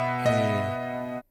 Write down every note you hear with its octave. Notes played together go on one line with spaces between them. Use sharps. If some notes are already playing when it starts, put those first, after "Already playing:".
Already playing: B2 B3 E5
D#5